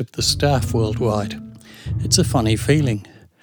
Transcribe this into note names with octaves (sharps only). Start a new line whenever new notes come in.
F#1 C#2 D3
D#1 A#2 A3 B3
A3
D#2 G#2 B2 E3
G#1 D3 A3